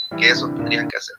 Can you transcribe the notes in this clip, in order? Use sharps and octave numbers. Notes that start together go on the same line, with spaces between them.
E3 G3
D3
C3 E3
A#2 D3